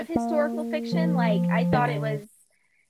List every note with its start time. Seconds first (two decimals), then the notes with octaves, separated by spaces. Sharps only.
0.16 A#3
0.92 F3
1.73 D3